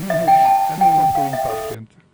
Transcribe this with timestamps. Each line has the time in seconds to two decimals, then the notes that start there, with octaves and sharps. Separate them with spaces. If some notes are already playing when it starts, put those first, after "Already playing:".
0.10 E5
0.28 G5
0.45 A5
0.81 G5
1.15 F5
1.33 E5
1.50 A4